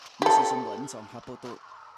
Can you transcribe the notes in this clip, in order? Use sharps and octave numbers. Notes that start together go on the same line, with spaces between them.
G4 A4